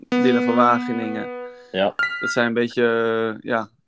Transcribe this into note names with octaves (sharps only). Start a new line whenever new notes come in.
B3
F6 B6